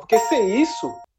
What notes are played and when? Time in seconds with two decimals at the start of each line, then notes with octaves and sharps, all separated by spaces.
0.13 F5 A#5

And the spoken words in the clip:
Porque sem isso,